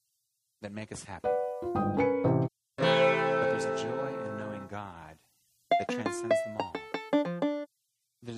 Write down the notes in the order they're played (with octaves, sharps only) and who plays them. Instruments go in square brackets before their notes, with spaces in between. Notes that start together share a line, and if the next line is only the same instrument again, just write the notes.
[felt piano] B4 D5 F#5
F4
G1 G#2 G5 D#6
C#4 A#4 B4 G#5 C#7
A1 C3 G4
[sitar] C3 E3 A3
[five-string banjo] F5
B3
F4
E5
A#5
A4
A4
D4
F3
D4